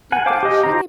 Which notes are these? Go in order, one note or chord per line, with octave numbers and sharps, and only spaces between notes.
F#5 G#5
C5 F5 G5 A5 D6
G4 D#5
D#3 C5 A#5